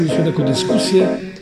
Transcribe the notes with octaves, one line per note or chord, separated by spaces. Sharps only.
A3 C4 D#4
F#3
A3 C4 D#4
F#3
A3 C4 D#4
F#3
A3 C4 D#4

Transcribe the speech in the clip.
mieliśmy taką dyskusję.